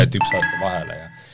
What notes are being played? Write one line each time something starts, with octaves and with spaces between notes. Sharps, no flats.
A5
B6
G#6